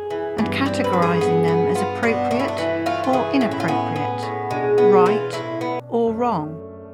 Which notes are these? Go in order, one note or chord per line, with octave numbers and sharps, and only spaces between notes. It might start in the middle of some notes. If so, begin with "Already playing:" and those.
Already playing: G#4
E3
E3
C4 D5
B4
A2
G#4
B3
B3
B3 F4
B2 D4
A3 D4
E4
D4
E3 E4
A3 F4
F4
E3 G#4
A2
E4
F4
B3 G#4
B3
A2
G#3
B3
E3 F4
A2 E4
B3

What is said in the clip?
and categorizing them as appropriate or inappropriate, right or wrong.